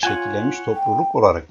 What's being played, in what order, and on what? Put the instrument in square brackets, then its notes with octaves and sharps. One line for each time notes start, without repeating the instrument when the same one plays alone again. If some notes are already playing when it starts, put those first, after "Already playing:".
[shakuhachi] F4 [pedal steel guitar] C#5 F#5 G#5
[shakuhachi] G5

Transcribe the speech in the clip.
şekillenmiş topluluk olarak